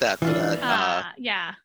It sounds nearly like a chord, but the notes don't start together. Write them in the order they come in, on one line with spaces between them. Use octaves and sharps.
E3 F4 D4